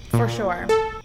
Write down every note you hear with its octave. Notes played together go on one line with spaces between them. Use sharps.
A#2
A4